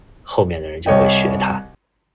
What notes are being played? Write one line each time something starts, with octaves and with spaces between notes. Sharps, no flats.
C2 C#5 D#5 G5